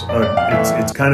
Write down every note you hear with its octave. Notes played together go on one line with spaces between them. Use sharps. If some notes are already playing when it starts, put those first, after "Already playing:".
Already playing: E2
D5
D5
F5
A2 E3 A3 E5